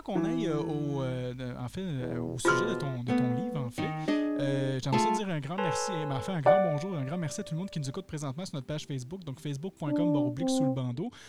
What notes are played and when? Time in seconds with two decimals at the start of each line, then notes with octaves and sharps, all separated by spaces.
0.15 E3
2.00 E2
2.45 B2 F3 F4 G#4 C6 F6
3.08 A3 B3
3.78 D#3 D#4
4.08 D4 G#4 D#5
4.92 A3 F4 G#4 A5
5.58 A4 B4 C#5 G#5 A5 C6
6.46 D5 F#5
9.88 D4
10.40 C4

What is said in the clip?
qu'on aille au, en fait, au sujet de ton, de ton livre, en fait, j'aimerais ça dire un grand merci, et fait un grand bonjour, un grand merci à tout le monde qui nous écoute présentement sur notre page Facebook, donc facebook.com baroblique sous le bandeau.